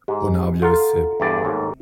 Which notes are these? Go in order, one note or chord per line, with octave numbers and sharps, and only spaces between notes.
G#2 G4
F4 A4 F#5 A#5
E2 G2 D5
D#2 G#2